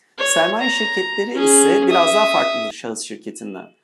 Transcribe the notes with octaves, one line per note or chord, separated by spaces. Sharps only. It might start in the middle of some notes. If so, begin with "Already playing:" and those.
C#5
A#5
C#4 G#4
E5 D#6